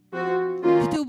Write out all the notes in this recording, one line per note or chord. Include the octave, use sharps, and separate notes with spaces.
F3 C4 F#4
D#3 A#3 C#4 F4